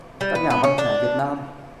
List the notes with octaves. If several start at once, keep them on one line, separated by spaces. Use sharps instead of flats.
G3
B3
B3
C#4
D4